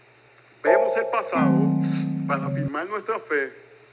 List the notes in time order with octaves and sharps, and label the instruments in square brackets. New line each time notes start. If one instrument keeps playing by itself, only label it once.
[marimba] A#4 C5 C#5 E5 G#5 A5
D#3 F#3 G#3 A3 C4
C#3